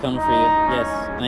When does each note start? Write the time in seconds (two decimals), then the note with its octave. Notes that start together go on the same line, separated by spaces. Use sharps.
0.14 D#4
0.67 C#4